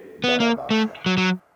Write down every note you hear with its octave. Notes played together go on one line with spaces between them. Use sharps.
B3
A#3
A3
F#3
F#3